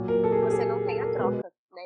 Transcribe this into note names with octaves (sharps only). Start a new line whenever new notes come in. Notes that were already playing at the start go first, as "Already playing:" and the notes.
Already playing: A#2 F#3
A#4
A4
G#4
G4
G#4
A4
A#4
B2 G#3 B4